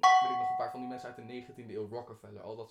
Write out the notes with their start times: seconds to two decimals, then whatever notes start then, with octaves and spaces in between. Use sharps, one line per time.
0.03 F#5 C#6 B6